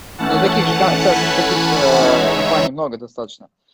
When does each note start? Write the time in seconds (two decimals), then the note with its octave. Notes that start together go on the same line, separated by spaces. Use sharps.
0.18 E3 A3 C#4 F#5 A5
1.09 G#5 B5
2.00 E3 G#3 D#4 C#5 E5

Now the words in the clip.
Ну, вот. таких же, сейчас же таких э, компаний много достаточно.